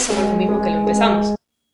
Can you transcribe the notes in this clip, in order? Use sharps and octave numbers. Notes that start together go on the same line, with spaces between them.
G#3
G#3
G#3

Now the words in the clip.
somos los mismos que lo empezamos.